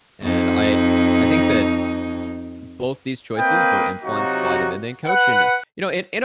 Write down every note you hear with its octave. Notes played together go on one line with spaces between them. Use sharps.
F2 D#4
A#3 C4 B4 D#5 F5 G5
C3 F#3 D#4 F4 F#4
B4 F#5